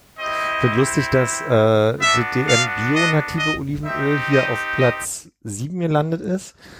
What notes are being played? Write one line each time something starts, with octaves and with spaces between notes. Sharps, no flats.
C4 E4 G4 D#5
B3 D4 F#4 E5
F5
D#5
D#5
C4 D#4 G4 E5
D#5
D#5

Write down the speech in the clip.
Ich finde lustig, dass äh, das DM Bio-native Olivenöl hier auf Platz 7 gelandet ist,